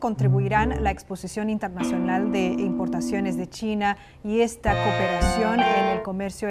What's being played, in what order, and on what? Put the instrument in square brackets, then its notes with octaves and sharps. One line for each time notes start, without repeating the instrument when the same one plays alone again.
[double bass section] C3
C#2 D3
[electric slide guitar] B3 D4 E4 C5
[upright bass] A#2 [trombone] F3 [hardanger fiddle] A4 D#5
[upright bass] F#3 A#3 [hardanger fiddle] F#5
[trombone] A3 [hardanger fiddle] F4 A#4 [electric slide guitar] G5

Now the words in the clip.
contribuirán la exposición internacional de importaciones de China y esta cooperación en el comercio